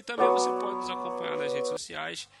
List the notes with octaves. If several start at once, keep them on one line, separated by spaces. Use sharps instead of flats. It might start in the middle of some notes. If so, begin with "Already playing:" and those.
F#3 B3 C#5 D5